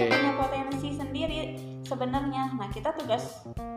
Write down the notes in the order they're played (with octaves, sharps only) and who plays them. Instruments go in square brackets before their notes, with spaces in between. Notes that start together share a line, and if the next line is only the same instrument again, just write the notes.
[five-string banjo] C4 G4 A4 C#5